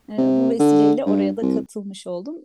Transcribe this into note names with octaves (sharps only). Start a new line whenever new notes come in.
C3
D3
G2
C2